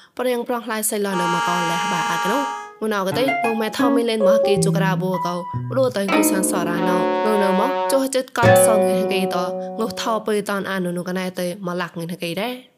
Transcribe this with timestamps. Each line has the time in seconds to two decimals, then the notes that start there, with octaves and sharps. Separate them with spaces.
1.11 A#3 G#4
3.12 D3
3.28 F5
3.44 G#5
3.79 C#4
4.20 C#5
4.43 G4
4.56 E3
5.14 B5
5.54 B2
6.08 D2 D#4 E4
6.77 F#3
8.43 F#3 B3